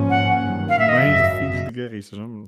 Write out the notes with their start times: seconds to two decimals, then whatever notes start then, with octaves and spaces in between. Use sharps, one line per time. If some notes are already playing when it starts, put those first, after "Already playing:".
Already playing: G#2 F3 A#3 C#4
0.10 F#5
0.40 G2 D#3 F#3
0.69 F5
0.79 E5
0.89 D#5
0.98 G#1 F#2 C#3 F#3 E5